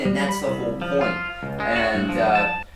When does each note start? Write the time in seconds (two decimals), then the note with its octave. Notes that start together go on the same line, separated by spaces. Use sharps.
0.05 G3
0.29 B5
0.48 C2
0.82 F3
1.01 F4
1.43 C#2
1.60 G#3
1.76 F#4
1.95 G2
2.09 F3
2.35 A5